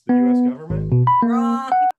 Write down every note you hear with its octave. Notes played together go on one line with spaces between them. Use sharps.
B3
G#1
B2
B5
A#3
F#5